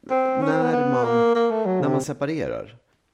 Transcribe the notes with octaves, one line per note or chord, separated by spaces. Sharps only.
C4
C#4
C4
B3
B3
A#3
A#3
A3
F#3
C3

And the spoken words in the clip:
när man, när man separerar.